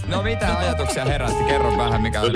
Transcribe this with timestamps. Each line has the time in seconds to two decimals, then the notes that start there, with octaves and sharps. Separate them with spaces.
0.12 D#5 G5
1.25 G#4 A4